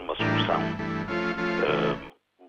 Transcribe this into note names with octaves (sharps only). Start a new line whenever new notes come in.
A2 E3 G3 A#3 D4
G2 E3 A3
G2 E3 A3
F3 A3 C#4 F4
F3 A3 C#4 F4
C#3 E3 A3